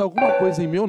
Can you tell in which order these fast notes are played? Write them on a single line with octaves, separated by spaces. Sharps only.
G5 C#5 A5 B4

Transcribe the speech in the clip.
alguma coisa em meu